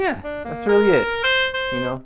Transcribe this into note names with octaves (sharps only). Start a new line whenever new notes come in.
D4
A#3
A#4
C5
C5